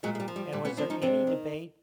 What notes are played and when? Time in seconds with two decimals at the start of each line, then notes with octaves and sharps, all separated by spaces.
0.03 A#2 F#3 G#3
0.15 G#3
0.20 G3
0.28 F3
0.36 G3
0.52 A#2 G3
0.65 B3 C#4
0.77 F3 C4 D4
0.90 C#4 D#4
1.02 C3 C4 D4
1.27 D#3